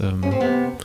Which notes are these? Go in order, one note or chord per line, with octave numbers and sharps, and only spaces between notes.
C#4
C4
C3 B3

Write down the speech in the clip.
ähm,